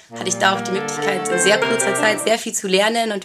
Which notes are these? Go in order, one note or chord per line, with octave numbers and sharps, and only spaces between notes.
A#2
G3
A#3
D3 A4
D3
A4
A3
C5
C4
C5
C3 A#4
C3 G4
D4
E3 E4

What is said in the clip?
hatte ich da auch die Möglichkeit, in sehr kurzer Zeit sehr viel zu lernen und